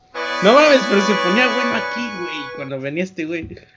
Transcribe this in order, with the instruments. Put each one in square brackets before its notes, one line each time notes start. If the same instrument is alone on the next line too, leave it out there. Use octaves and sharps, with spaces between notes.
[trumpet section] B3 E4 D5 [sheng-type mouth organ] B4 G#5 C#6 [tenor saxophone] C#5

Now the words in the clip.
No mames, pero se ponía bueno aquí, güey, cuando venía este güey.